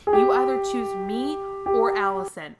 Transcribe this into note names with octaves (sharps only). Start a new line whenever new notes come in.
G#4
G4
G4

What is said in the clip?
You either choose me or Alison.